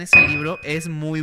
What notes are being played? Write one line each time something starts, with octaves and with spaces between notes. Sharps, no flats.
D#7